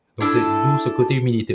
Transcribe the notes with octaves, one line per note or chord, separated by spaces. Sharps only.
D4 E4 A4